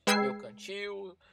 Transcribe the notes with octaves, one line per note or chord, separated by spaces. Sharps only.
G#3 B4 G5 E6 G#6 C7